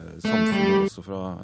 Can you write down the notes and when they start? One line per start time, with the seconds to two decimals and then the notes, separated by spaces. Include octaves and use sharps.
0.25 A3
0.52 G3